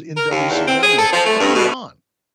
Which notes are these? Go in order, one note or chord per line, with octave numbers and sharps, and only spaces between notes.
A#4
D#2
E2
C4
G#4
A4
F3
A3
G2
B2